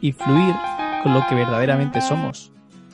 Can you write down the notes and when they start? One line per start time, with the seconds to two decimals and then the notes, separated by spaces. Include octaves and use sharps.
0.20 F4 G5
0.36 G#5
0.49 G#5
0.64 G5
0.78 D#4 G#5
0.93 G5
1.07 F4 G#5
1.22 G5
1.36 F4
1.65 B3
1.94 C4 G5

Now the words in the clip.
y fluir con lo que verdaderamente somos.